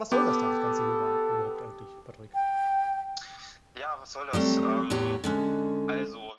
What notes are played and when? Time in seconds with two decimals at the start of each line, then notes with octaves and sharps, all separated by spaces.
0.12 B3 G4 A4 D6
2.34 G5
4.33 F#3 G3 A3 C4
4.90 E2 A2 B3 G4 C#5
5.24 D3 G#3 C#4